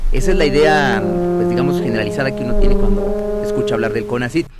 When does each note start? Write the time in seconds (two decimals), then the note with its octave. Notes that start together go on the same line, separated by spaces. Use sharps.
0.20 G3
0.60 G3
1.00 F3
1.79 G#3
2.58 G3
2.98 G#3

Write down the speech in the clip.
esa es la idea, pues digamos, generalizada que uno tiene cuando escucha hablar del CONACIT,